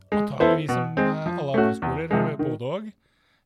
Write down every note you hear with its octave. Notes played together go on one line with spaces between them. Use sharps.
G#3
B3 E4 A4 C5
B2
G#3 C4
F3
A3 C#4 F#4
E2
C3 F3 G#3
D#3